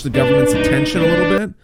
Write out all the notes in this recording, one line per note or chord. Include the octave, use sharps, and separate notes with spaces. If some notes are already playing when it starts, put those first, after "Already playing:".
D4 B4
D#4
D4 B4